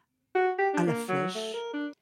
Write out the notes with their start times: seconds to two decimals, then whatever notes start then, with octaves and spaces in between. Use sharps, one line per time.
0.35 F#4
0.58 G4
0.74 D4
0.87 A#3
1.09 F#3
1.35 A3
1.54 A#4
1.74 D4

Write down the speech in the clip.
à la flèche,